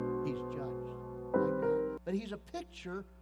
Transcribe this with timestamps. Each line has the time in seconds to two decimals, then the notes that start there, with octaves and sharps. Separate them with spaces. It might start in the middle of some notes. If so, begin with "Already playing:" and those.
Already playing: B2 G#3 B3 D4 C5
1.34 D#3 G3 C4 B4
1.62 A#4